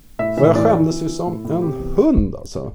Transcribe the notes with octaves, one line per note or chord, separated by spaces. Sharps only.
A2 E5
E3 E5
E3 D5
E3
E3
E3
A2
A2
C3 G4
E2